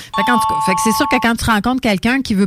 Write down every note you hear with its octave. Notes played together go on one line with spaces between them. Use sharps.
A5 C#6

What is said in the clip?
Fait qu'en tout cas, fait que c'est sûr que quand tu rencontres quelqu'un qui veut